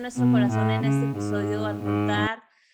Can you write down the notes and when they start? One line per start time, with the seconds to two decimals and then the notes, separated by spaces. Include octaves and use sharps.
0.17 B2
0.51 A2
0.84 C#3
1.16 G#2
1.83 G#2